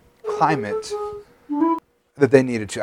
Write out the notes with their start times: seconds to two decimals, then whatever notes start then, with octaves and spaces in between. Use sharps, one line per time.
0.24 A4
0.29 G#4
0.48 G#4
0.68 A4
0.89 G#4
1.49 D4
1.60 E4